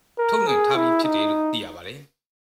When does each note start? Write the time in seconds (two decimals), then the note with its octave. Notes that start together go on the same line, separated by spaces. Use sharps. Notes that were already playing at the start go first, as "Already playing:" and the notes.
0.18 A#4
0.47 G#4
0.75 E4
1.04 D#4